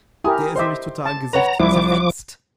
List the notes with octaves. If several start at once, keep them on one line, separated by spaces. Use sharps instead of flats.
E4 G4 A#4 G#5 D#6
C5 D#5 E5 C6 D6
A5
B4 C#5 F#5 A#5
C2 F3 E4 D6